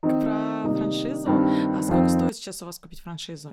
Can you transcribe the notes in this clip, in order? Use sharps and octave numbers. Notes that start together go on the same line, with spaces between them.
D#3 C4 D#4
C3 D#3 G3 A#3 D#4
G2 D#3 C4
F2 D#3 C4 F4